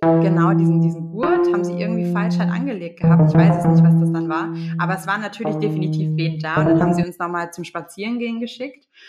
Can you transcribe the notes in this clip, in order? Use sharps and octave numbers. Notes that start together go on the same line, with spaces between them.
E3
F3
E3
D#3
E3
F3
E3
D#3
D#3
E3
F3